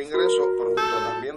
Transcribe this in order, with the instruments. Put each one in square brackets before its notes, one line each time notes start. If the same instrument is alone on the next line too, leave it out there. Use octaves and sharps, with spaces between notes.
[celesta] F#4 [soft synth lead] A#4
[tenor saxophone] A4 [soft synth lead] G6